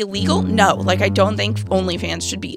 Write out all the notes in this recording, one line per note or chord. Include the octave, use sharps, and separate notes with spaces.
F#2
G2
G#2
F2
F2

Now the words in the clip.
illegal? No. Like I don't think OnlyFans should be